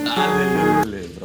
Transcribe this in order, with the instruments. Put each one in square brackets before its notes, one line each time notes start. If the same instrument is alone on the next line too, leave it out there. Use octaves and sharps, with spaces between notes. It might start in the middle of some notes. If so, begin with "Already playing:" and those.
Already playing: [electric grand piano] D4
[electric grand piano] F#3 [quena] G#4
[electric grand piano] D#3